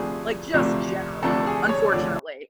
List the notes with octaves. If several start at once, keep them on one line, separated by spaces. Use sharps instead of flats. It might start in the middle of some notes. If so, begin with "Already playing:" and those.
Already playing: D2 C3 F3 A3 D4 G#4
D2 C3 F3 A3 D4
D2 C3 F3 A3 D4 A4
G#4
C#5
D2 C3 F3 A3 D4 D5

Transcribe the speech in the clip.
Like just generally, unfortunately.